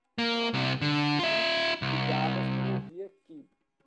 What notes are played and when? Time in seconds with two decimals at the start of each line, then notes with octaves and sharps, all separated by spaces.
0.18 A#3
0.54 C2 C3
0.81 D3
1.19 F4 E5
1.82 C2